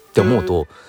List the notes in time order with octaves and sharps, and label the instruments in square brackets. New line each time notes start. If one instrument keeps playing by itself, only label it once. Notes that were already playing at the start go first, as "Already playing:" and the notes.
[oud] F#3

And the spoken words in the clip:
って思うと